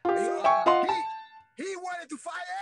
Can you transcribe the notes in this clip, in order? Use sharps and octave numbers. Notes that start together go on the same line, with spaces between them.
F4 G4
E5 G5 G#5 C#6
F4 D#5 F5 F#5 C6
A5